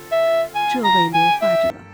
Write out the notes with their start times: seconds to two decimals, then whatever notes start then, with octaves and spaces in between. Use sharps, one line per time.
0.12 E5
0.55 G#5
0.84 A#5
1.14 G#5
1.42 E5